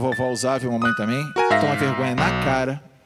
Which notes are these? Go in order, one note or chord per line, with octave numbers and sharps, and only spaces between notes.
A6
D#6 F#6
F#4 A#4 G#5
G#2 E5 F5 A#6
B1